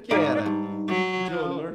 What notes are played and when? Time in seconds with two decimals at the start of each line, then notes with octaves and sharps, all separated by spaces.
0.11 G#2 D#4 D5 F5
0.46 G2
0.88 F#3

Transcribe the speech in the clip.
que era? Honor